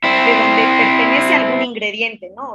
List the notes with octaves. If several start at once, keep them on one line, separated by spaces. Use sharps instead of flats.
C4 E4